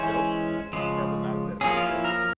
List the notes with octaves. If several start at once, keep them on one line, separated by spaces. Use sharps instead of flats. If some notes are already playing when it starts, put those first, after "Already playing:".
Already playing: E3 G#3 C#4 C5
C#3 F3 G#3
F3 A#3 C#4 G#4
F4
E4
A#4